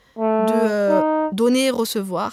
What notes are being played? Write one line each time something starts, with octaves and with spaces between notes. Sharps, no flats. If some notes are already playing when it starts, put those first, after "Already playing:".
A3
D#4